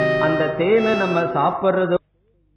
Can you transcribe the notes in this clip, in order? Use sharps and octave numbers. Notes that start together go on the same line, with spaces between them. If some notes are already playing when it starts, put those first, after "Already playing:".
Already playing: C3 D#3 F#3 D#5
E5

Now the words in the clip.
அந்த தேனை நம்ம சாப்பிடுறது.